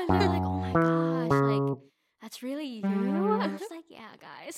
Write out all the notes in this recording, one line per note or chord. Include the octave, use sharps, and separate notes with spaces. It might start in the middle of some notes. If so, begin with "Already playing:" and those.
F#2
E3
C#3
G3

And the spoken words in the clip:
And they're like, oh my gosh, like, that's really you? I'm just like, yeah, guys.